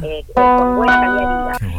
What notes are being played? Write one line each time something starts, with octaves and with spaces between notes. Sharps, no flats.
B3
F#5